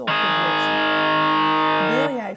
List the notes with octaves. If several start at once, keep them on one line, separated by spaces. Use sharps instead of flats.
D#3 G#4